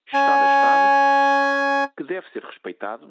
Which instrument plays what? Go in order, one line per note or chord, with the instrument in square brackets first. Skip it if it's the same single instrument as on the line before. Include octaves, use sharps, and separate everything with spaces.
[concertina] C#4 G#5